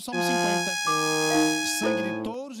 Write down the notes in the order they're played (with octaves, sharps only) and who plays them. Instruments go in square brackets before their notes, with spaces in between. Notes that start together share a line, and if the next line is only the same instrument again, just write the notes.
[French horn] F3 [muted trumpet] G#5
[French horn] D#3 [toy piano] D6
[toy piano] D#4 F5
[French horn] A2 [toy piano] E4 A4 C5